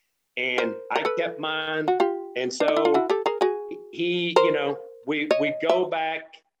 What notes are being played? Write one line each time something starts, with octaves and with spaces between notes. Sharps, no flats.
A#4 C5
A#4
A4 B4
F#4
F4 G4
D4
D#4
E4
F4
E4 F#4
G4 A4
G#4 A#4
F#4 G#4
A#4 C5
C#5 D#5
E5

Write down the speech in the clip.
and I kept mine. And so he, you know, we we go back